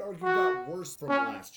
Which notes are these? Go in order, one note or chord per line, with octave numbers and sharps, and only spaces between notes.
F#4
C#4